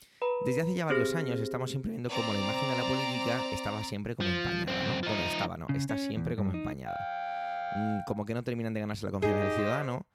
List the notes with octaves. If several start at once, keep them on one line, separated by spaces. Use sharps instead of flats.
B4 A#5 B5
C4 G4 G#4 C5 F6 A#6
C4 D5 A#5
F3
F#2 C4
F3 D#4
C#3
C#4
E2
G2
D#4
F5 G5
D#4 G4 G#4 D#5
C4